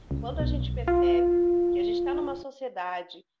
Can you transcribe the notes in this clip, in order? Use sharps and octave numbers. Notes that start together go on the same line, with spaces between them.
C#2
B1
F4